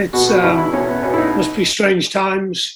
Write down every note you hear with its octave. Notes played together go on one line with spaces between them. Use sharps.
B2 F#4
F#4
E2 E4
E4
B2 C#4
B3
B2 C#4
E4
D#4